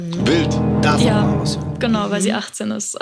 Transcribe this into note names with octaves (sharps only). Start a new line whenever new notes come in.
E2 B2 D3 D#3 G#3